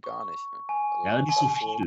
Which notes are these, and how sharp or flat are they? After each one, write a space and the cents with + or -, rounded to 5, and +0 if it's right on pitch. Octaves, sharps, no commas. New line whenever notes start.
C#6 +10
G#5 +5
G#5 +40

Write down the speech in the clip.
gar nicht. Ne? Also ja, nicht so viel.